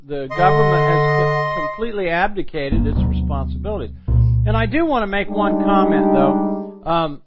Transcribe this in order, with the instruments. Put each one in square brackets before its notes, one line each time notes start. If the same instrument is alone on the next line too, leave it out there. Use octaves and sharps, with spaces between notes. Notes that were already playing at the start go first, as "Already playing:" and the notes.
[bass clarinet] D3 [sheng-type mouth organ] D#5 C6
[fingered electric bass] G1 A#3
D2 B2 F#3
C2 A#2
[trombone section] G3 G#3 D4 D#4 G4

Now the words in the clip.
the government has co- completely abdicated its responsibilities. And I do want to make one comment though. Um,